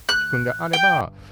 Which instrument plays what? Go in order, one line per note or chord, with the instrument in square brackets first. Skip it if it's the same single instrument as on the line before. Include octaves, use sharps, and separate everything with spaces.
[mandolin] F#6
G5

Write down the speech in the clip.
聞くんであれば、